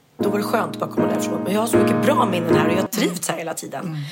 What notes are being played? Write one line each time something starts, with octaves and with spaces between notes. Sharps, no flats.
A#2 G#3 D#4
A#2 G#3 D#4
A#2 G#3 D#4
A#2 G#3 D#4